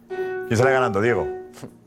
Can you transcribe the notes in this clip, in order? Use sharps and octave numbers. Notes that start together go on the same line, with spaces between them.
F#4
G4
F#4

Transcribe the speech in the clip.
¿Quién sale ganando, Diego?